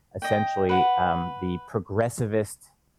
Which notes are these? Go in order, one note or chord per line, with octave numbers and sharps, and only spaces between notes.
D#5 G5
B4 F#5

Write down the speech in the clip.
essentially um, the progressivist